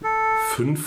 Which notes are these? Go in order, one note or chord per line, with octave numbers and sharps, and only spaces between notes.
A4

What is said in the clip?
Fünf